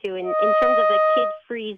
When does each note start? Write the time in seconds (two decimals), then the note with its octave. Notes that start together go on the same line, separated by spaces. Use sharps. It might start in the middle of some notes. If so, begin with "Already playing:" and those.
0.24 D#5